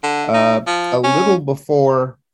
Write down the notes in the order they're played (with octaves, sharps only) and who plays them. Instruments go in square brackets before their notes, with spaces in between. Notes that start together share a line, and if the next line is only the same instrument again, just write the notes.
[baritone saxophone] D3
D#4
F3
C#4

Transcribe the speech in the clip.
uh, a little before